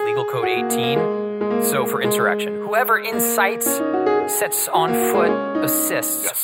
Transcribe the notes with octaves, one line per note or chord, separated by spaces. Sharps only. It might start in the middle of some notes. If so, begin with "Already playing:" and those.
Already playing: G#4
F#4
A#3
A#3
A#3
G#3
G#3
A#3
G#3
A#3
C#4
D#4
F#4
G#4
G#4
F#4
A#3
F#4
G#3
C#4
D#4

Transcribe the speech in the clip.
Legal Code 18. So for insurrection, whoever incites, sets on foot, assists, yes.